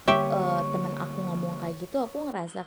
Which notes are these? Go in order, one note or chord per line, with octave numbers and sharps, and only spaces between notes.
D3 G3 A#3 G4 C#5 E5